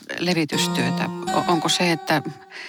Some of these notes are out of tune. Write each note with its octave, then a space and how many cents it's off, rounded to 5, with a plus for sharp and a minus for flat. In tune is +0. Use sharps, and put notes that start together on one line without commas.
F3 +0 A#4 +0
F#4 +35 G5 +0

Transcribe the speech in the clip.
levitystyötä? Onko se, että